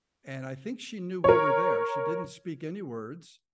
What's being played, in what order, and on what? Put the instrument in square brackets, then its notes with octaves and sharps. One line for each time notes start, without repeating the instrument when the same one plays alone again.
[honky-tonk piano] A#4 C#5